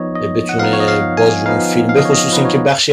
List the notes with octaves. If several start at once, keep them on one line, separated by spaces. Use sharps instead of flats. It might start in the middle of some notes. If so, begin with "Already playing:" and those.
Already playing: F3 B3 D#4 C#5 D#5
D#5
F#5
F3 B3 D#4 F5
C#5
D#5
F5
G#5
F3 B3 D#4 F5
F5
D#5
C#5
D#5
F3 B3 D#4 B4
C#5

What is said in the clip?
بتونه باز رو اون فیلم به خصوص اینکه بخشی